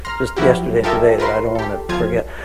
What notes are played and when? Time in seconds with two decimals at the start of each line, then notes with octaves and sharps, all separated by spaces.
0.05 A#5 C6 F6
0.36 F3 F#3 E4 F#4 G4
0.83 F4 G4 A4 A#4 D#5 E5
1.18 F4 A#4 B4 C6
1.55 G4 A4
1.89 E2 F3 F4 C5 G#6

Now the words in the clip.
just yesterday and today that I don't want to forget.